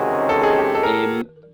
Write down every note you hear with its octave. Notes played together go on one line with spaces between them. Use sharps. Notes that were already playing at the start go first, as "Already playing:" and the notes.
Already playing: C#2 C3 D#3 G#3 C#4 F#4
A4
G#4
G4
A4
A#4